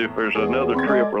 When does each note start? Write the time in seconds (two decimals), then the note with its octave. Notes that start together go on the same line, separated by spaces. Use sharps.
0.02 E2 A2
0.35 E2 G#4 C#5
0.74 C4 B5 C#6 G#6
0.86 G#3 A4 D5 D6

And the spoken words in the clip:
if there's another trip, or